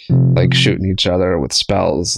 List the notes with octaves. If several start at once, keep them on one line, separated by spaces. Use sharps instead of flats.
C3 F3